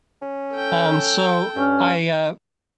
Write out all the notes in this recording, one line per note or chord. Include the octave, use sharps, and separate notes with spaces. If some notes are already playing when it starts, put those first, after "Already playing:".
C#4
A4 G5
G2 C#4